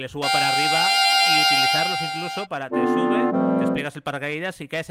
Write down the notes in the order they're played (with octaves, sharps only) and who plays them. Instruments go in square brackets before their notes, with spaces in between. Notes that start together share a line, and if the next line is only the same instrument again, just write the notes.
[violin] F5 G5
[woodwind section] D3 B3 C4 F4
B2 D3 F3 G3 A3 C4